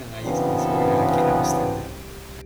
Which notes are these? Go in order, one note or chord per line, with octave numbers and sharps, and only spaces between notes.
F#2 C#3 E3 B3 C4 D4